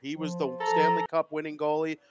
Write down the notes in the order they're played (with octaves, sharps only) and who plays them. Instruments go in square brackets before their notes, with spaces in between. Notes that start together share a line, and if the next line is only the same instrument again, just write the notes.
[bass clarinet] F3
[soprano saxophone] A4 [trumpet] A#5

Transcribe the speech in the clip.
He was the Stanley Cup winning goalie.